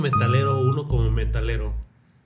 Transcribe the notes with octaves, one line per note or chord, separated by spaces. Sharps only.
G#2 D#6
A1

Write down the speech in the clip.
metalero, uno como metalero,